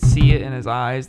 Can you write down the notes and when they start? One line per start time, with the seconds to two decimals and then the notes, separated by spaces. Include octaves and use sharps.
0.03 C3
0.12 C#3
0.21 C3
0.30 D4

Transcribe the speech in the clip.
see it in his eyes